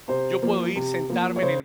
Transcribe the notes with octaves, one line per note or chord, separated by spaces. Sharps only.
C3 C5
F3 A#3
C3
F3 A#3
C#5
C#3 C5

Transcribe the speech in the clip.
Yo puedo ir, sentarme en el